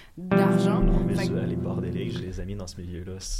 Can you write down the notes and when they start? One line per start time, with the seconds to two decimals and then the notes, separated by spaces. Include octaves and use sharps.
0.31 B2 E3 F3 G3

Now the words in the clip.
d'argent. L'art Fait que- visuel et bordélique, je les ai mis dans ce milieu-là.